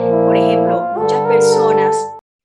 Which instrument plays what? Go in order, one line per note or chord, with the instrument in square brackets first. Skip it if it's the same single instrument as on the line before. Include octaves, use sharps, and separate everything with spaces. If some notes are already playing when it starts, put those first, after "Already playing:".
Already playing: [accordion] A#2 F3 A#3
[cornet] E4
F4
[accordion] G2 D3 G3 [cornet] A4
[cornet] A#4
A4